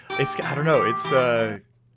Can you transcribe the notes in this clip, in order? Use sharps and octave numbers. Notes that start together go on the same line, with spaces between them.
A2 G4
E3 F4
A2 G4
E3 G4
F4
A#3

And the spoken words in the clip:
it's I don't know. It's uh